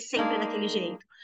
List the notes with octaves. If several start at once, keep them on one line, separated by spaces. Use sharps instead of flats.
G#3 A#3 D4 D#4